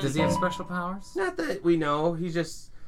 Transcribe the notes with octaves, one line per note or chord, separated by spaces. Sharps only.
F#2 E3 C5 D5 A#5 B5
B5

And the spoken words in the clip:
Does he have special powers? not that we know, he's just